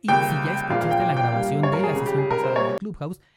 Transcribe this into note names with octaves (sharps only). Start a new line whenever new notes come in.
C#2 C3 G3 A#3 G5
A#2 F3 G#3 F5
F5
G5
G5
G5
G2 G3 A#3 F5
C#5
A#4
G#4
C#2 C#3 G#3
G4
G#4
A#4
C5
G3 A#3 C#5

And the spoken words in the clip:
y si ya escuchaste la grabación de la sesión pasada de Clubhouse,